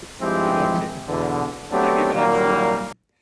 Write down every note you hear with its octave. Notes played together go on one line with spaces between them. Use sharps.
G2 F3 G#3 C4 E4 G4
E2 B2 D3
F#3 A3 B3 C4 D4 G4
A#2 D#3 F#3 G3 A#3